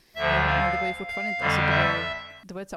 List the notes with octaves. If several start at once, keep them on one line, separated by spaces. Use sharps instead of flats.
D2 D3 F3 E5
F5
F5
F2 D3 G3
E5